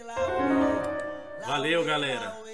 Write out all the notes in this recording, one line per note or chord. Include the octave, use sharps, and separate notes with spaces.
C5
F#4
C#4
D#4
D5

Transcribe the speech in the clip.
Valeu, galera.